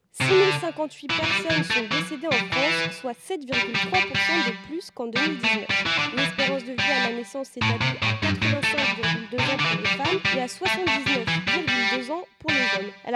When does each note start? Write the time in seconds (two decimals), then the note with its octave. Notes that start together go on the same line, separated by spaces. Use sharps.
0.21 C3
0.29 D3
1.10 E3
1.24 E3
1.30 G3
1.50 E3
1.71 A3
1.92 E3
2.32 G3
2.53 E3
3.54 G3
3.75 G3
3.94 G3
4.15 G3
5.17 G3
5.44 A3
5.71 G3
5.86 E3
5.98 D3
6.18 E3
6.40 G3
6.80 G3
7.62 A2
7.81 C3
8.03 A2
8.23 G2
8.42 A2
8.64 A3
8.78 A3
8.83 G3
9.04 E3
9.40 C3
9.45 D3
9.60 D3
9.65 E3
9.85 G3
10.05 E3
10.25 G3
10.66 A3
10.88 A3
11.07 G3
11.28 E3
11.48 G3
11.68 G3
12.49 G3